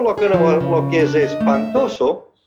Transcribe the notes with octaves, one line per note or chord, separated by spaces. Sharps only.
G#4
F3
C#3
D4
D#5
A3
E5
A4